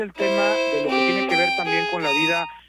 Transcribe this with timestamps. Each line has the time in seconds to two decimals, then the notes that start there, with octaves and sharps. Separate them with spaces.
0.17 E4 C5
0.86 C4 G4
1.30 G5
1.66 G#4
2.01 A#5 D#6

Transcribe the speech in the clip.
el tema de lo que tiene que ver también con la vida